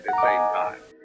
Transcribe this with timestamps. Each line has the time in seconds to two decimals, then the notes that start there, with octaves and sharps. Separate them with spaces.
0.08 F#5
0.13 A#5
0.18 D6
0.23 D#5
0.28 G#5